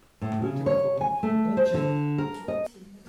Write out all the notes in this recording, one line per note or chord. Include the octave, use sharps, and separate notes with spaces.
A2
C#3
C#5
G#5
A3
C5
D3
A#4
D#5